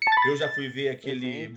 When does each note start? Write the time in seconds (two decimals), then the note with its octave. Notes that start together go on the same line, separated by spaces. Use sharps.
0.02 C#7
0.07 A5
0.12 A6
0.17 B5
0.22 A6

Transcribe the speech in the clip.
Eu já fui ver aquele Eventos.